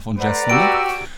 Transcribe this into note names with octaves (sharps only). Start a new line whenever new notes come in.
A4 B4 C5 D5 F#5 A#5
F#4 G4 G5 E6 D7